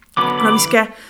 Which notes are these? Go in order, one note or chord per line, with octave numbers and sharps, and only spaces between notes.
D3 F#3 B3 B5 D6
B5 D6
B5 D6
E3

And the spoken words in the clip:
Når vi skal